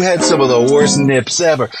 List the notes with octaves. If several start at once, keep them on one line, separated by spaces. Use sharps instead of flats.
A#3 D#4 G4 C5
D#3 G3 C4